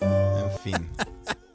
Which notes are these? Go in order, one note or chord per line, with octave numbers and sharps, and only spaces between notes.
G2 D5